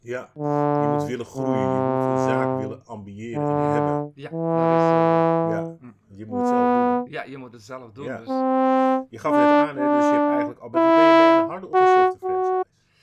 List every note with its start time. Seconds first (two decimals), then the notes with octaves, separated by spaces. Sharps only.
0.39 D3
1.37 C3
3.35 D3
4.34 E3
6.32 B3
8.29 C4
9.28 D4
9.77 D4
10.76 E4
11.74 F#4
12.25 F#4